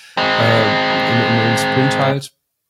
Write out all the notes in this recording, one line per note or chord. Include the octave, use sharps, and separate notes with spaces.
G#3 C4